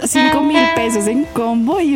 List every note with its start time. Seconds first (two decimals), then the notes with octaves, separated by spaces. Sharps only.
0.15 D#4
0.54 E4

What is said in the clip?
5 mil pesos en combo y